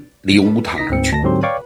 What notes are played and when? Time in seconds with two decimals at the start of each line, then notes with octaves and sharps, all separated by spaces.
0.77 D#4 D#5 A#6 B6
0.90 D2 G#2 C4 C#7
1.11 D2 A5 A#6
1.23 G#2 D3 F#3 C4 G4 C6
1.43 C#5 D5 F5 G5 C#6 D6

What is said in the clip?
流淌而去，